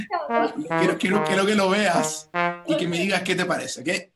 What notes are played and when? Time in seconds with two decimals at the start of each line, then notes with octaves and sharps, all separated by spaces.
0.30 A#3
0.71 E3
1.12 D#3
1.94 D#3
2.35 F3